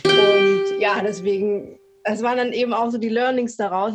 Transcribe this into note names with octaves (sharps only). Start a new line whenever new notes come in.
G4 G5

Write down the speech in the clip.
Und ja, deswegen, das waren dann eben auch so die Learnings daraus.